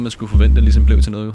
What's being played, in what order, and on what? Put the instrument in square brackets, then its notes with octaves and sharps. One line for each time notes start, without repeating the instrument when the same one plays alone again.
[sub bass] C2